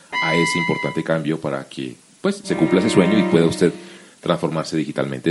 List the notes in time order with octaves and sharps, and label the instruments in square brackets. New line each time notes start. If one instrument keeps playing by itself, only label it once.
[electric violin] B5 C7
[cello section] F#3 G3 D#4 F4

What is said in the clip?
a ese importante cambio para que pues se cumpla ese sueño y pueda usted transformarse digitalmente.